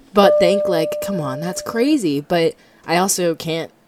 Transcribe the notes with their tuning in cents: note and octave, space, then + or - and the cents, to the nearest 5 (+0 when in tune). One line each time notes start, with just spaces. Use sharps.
D5 +25